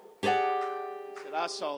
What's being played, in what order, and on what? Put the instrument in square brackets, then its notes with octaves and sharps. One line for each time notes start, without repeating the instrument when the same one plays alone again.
[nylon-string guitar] G4 G#4 B4 D5 F#5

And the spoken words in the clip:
He said, I saw